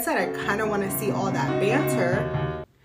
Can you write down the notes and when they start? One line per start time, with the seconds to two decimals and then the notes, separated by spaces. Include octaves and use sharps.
0.20 C#3 F#4 A4
0.41 E2
0.63 E3
0.84 C#2
1.06 B2
1.26 C#2
1.48 C#2 D#4 F#4
1.70 C#2
1.79 D#4 F#4
1.90 B2
2.12 D#2
2.34 D#2